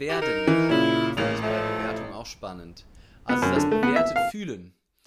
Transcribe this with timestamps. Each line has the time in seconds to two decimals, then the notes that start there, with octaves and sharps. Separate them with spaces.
0.09 D#3 F#4 G4
0.21 D#4 A#4
0.47 E3
0.69 A#2 C#3 E4
1.17 A1 C#3 A#3 F7
1.42 F3 A3
3.29 B3
3.42 F#2
3.56 D3
3.71 A3
3.83 B3
3.96 E5
4.16 F5